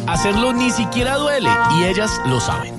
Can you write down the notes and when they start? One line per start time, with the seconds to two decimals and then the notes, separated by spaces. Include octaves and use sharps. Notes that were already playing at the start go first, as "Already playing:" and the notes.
0.09 F4 G5
0.18 A#4 A#5
0.30 C4 G4 G5
0.44 A#4
0.50 F4
0.56 A#4
0.68 C4 C5
0.87 F4
1.05 C4
1.25 F4
1.43 A#3 A#4 A#5
1.62 F4
1.81 A#3
1.99 F4
2.19 C4
2.37 G4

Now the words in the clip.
Hacerlo ni siquiera duele y ellas lo saben.